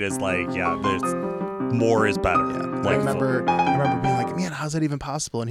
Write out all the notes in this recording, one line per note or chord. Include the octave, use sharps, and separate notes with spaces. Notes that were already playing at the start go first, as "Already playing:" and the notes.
C3
F3
C3
G#3 C#6
C3 C6
F3 D#6
G3
G3
C3
C3
G3
G3
C3 D#6
F3
C3
G#3
C3
F3
F2 G#5
G#5
C#3 G5
F2 G5
G3 G5
F2